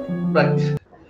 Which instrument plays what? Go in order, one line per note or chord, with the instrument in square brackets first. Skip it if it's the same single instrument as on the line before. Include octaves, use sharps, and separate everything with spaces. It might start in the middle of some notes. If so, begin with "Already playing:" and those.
Already playing: [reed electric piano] C4 [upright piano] C#5
[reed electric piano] F3
F3
[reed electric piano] D3 [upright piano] A4
[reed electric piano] C4